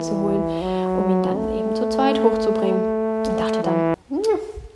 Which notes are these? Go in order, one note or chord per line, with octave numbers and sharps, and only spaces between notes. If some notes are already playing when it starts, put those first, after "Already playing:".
Already playing: E3
F#3
A3
E3